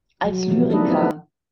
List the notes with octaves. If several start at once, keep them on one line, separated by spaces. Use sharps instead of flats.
F#3
E3 F3 G3 A3 B3
D4 D#4 A4 B4 D#5
C4 E4 B4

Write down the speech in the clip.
als Lyriker